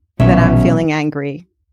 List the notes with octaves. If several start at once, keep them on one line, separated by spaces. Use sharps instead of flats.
A#1 B2 D#3 F#3 C#4 E5